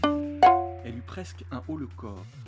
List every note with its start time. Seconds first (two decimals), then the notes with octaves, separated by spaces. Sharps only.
0.03 D4
0.43 F4 C#5 F#5